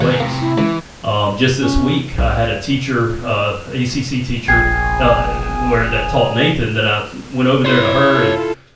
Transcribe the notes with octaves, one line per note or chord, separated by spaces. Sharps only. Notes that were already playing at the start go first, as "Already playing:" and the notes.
D#2 F#5 G#5
A2 C3 A#3
E4
C#2 E3
C#4
B1
F1 A#1 G#4 G5 G#5 G#6 C7
E4 C#5 C6
F4 A4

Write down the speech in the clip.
ways. Um, just this week, I had a teacher, uh, ACC teacher, uh, where that taught Nathan that I went over there to her and